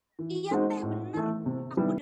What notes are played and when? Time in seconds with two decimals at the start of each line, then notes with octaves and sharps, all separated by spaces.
0.19 E3
0.51 G#3 C4 D#4 F#4
0.83 A2
1.14 E3 A3
1.46 C3
1.77 D#3 G3 B3 E4